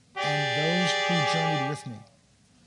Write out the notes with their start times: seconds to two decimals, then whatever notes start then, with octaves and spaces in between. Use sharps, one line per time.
0.17 G4 G#4 D5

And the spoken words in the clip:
and those who journeyed with me.